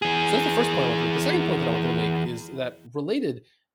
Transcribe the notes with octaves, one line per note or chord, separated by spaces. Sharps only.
E3 G#4